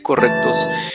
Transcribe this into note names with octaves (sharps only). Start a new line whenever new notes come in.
F#1 E3 A3 B4 E5 A5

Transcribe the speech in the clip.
correctos,